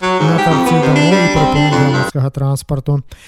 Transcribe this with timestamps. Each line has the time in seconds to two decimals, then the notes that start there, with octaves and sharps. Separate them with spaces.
0.02 F#3
0.19 G#2
0.38 G4
0.50 F2
0.66 B3
0.82 C3
0.95 D4
1.11 G3
1.36 C4
1.55 D4
1.71 F2
1.93 G2